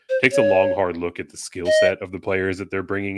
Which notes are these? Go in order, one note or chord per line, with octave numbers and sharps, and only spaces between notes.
C5
C#5
D#5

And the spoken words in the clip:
takes a long hard look at the skill set of the players that they're bringing